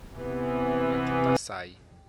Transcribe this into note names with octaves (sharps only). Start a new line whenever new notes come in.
C3 E3 B3